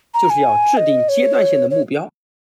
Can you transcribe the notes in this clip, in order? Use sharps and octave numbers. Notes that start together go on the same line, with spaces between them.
A#5
G#5
D#5
C#5
C#5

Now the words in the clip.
就是要制定阶段性的目标。